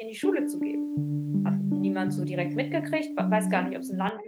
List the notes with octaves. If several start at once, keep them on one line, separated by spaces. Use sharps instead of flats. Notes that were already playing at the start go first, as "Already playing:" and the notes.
D4
D4
D3
G3
D4
D3
D4
D4
F#3
C4
F#3